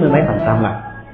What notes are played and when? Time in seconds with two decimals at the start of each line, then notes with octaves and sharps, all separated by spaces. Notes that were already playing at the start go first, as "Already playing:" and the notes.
0.07 C3 A4
0.16 E5
0.22 D#4 D#5
0.39 E3 E5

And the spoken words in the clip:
mươi mấy phần trăm là